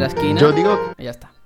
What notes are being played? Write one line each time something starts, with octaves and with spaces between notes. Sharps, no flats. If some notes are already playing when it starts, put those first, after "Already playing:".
Already playing: G2 F3
A#4
G#4
C5
A#4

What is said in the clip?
la esquina. Yo digo. Y ya está.